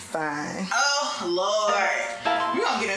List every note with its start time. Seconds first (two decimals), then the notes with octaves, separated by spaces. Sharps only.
1.67 A#4 D5 F5 A#5
2.25 E4 A#4 F5 A5
2.40 C6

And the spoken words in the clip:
sign. Oh Lord. We're gonna get